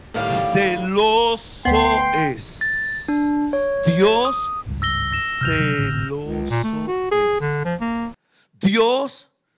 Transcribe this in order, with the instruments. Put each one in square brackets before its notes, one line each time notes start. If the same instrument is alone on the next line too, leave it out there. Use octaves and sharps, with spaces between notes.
[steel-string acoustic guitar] A2 D3 D#3 G3 G4 F5
[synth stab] D2 B3 [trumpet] G5 [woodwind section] C6
[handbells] A6
D4
C#5
D#6
[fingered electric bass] G#1 C#2 G2
[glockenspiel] E6 A#6 G7
A#6 E7
[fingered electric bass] D#2 G#2 C3 [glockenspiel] F6 G6 F7
[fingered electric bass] C3 F#3
G#1 A2 D3
[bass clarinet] C#2
A#2
A3
F#4
G#4
D3
F3
A#3